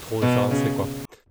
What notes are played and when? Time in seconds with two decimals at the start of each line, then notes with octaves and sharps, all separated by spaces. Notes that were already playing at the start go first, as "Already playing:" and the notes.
0.22 B2
0.51 C#3